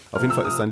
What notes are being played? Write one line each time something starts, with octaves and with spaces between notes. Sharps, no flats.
C3 F3 A3 F6
E6
D#6